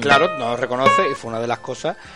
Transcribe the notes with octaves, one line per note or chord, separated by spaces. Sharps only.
D#5
C#5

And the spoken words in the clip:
claro, no los reconoce y fue una de las cosas